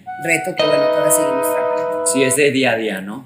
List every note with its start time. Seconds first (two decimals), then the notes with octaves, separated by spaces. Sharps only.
0.07 F#5
0.59 D#4 B4 D#5 E5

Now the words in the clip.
reto que, bueno, todavía seguimos trabajando. Sí, es de día a día, ¿no?